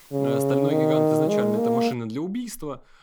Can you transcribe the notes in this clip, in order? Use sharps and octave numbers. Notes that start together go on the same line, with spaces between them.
C#3
D#3
G#3
A#3